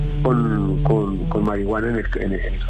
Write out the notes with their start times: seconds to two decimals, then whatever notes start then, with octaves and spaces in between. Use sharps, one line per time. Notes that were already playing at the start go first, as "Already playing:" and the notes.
Already playing: D3
1.23 E3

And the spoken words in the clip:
con, con, marihuana en el, en